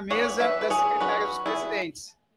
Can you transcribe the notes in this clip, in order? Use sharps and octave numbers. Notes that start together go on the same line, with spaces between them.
E3 B3 C#5 F#5
B4 E5
B4
G#4 C#5
F#3 C#4 F#4 B4
E4 G#4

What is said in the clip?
mesa das secretárias dos presidentes.